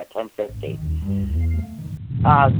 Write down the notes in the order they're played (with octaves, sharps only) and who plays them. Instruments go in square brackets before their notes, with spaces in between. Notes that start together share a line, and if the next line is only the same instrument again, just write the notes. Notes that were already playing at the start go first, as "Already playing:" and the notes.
[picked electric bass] G#1
D#3
D#1
G2
C#2
E2
A3
D#3